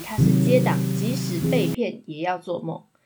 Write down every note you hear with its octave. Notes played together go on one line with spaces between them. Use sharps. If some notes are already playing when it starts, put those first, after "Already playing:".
C3 D#3 F#3
E3 C4 E4 G#4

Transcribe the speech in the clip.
它是接档，即使被骗也要做梦。